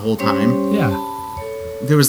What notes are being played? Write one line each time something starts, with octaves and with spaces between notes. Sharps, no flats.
G3 C#4 G4 C5 C#5 C6
A5 B5
A4 C#5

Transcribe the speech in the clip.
whole time. Yeah. There was